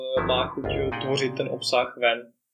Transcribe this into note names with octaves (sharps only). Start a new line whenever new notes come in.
G1 D#3 F3 F#3 E4
G1 C#2 F4
A#2 D#4 G#4 D5 F#5 G5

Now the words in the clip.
má chuť tvořit ten obsah ven,